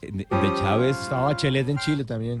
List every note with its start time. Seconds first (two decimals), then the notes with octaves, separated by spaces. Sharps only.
0.31 F3 G3 C#4 G4 D#6
0.77 F4
1.77 G5 C6 F6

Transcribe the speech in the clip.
de, Chávez Estaba Bachelet en Chile también.